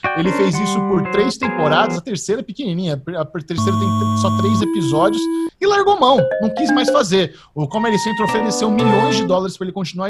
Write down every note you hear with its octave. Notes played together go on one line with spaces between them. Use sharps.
F#4 D5 G5
C#4 D4 A#4 C5
G3 F#5 C6
F#3 C5
F#3 B3 G#4 A#4 C5
G#2 A3 C#6
E4
C5
D#5
F5
D4
C5
A#5
B3 D4
C3 A4 A5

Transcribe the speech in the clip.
Ele fez isso por três temporadas. A terceira é pequenininha. A terceira tem só três episódios. E largou mão. Não quis mais fazer. O Comedy Central ofereceu milhões de dólares para ele continuar.